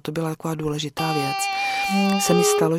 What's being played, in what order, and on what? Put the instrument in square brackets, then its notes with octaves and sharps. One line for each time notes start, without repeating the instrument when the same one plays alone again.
[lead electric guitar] G4
[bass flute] G3
G#4